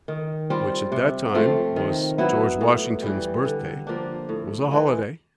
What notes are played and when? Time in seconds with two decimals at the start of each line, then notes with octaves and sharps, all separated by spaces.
0.08 D#3
0.50 G3 C4 F4
0.92 C3
1.34 F3 A3 C4
1.76 D#3
2.18 F#3 B3 E4
2.61 A2
3.02 E3 G3
3.45 D3
3.87 F3 A#3 D4
4.29 A2
4.71 E3 G#3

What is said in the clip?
which at that time was George Washington's birthday, was a holiday